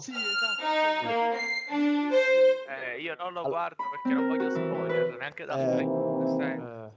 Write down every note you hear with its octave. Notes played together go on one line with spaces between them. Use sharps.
F6
D#4
A#3
C7
D4
C5
B5
C4
A#4
F#4
E3
E3
B4
C3 D#3 E3 A#3 C4